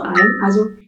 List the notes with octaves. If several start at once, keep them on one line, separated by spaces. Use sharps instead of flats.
D#6 E6 A6 A#6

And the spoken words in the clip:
ein. Also